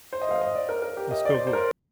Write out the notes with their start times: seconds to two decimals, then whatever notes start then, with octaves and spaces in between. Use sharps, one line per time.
0.13 C5
0.22 D#5
0.31 F5
0.41 D#5
0.55 D5
0.69 A#4
0.82 A#4
0.97 G4
1.11 D#5
1.25 D5
1.34 C5
1.47 C5
1.53 A#4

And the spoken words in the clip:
säger man det? Skuggor?